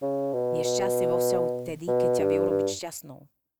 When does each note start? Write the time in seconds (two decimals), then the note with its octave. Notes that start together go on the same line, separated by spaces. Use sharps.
0.02 C#3
0.34 B2
0.64 B2
1.88 B2
2.19 G2
2.50 G2